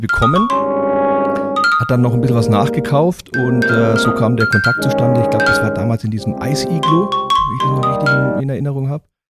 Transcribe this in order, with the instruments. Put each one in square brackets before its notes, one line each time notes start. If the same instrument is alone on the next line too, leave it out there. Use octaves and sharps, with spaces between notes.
[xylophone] F6
D#6
C#6
[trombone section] G#1 G2 G3 C#4 [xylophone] C6
[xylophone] D#6
F6
D#6
[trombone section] G#2 G3 A#3
[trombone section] C#2 C3 G3 A#3 [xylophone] G6
[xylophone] G6
F6
F6
D#6
F6
G6
F6
[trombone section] G2 D#3 G#3 C#4
[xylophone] G6
F6
[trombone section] C#2 C3 G3 C4 G4
[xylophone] C6
C#6
C#6
C#6
C6
[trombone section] D#2 D#3 G3 [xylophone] C6
[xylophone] D#6
F6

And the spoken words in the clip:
bekommen. Hat dann noch ein bisschen was nachgekauft und äh, so kam der Kontakt zustande. Ich glaube, das war damals in diesem Eis-Iglo, wenn ich das noch richtig in, in Erinnerung habe.